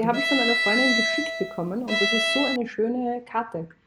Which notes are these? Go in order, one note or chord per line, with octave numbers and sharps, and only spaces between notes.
E5
E5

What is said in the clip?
die habe ich von einer Freundin geschickt bekommen und das ist so eine schöne Karte.